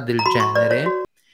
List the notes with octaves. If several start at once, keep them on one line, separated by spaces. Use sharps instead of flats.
A#5
F#4 B5
C#6
B4 D5
C#5
F#4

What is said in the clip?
del genere,